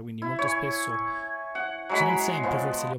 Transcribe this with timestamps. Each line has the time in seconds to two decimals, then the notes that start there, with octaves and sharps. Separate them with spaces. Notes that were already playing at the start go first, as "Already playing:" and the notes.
0.22 E4
0.39 C#5 G#5
1.55 F#5
1.89 F#3 G#3 B5
2.43 F3 B3